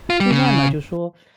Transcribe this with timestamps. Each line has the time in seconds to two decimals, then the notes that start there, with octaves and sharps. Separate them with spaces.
0.10 F4
0.20 G3
0.31 C#3